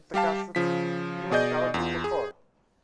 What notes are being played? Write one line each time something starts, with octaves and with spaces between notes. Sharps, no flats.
G3 G4 F5 A5
C#3 F3 B6
B2 G#4 D5 D#5 G6
E2 F4
G#4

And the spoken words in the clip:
така са, има такава група хора.